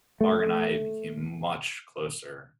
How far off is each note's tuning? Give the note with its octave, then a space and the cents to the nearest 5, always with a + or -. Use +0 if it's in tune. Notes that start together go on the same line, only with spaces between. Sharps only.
A3 -10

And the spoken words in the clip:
Marge and I became much closer.